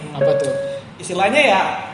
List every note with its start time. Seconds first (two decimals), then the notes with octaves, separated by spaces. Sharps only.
0.21 C#5